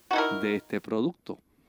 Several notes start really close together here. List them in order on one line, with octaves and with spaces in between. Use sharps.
F#4 D#4 E4 A#4